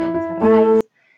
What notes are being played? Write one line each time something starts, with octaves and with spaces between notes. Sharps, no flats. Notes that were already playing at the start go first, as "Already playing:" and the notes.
Already playing: E4
E4
A3 A4